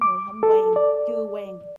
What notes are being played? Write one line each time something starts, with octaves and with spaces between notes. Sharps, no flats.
D6
A4
D5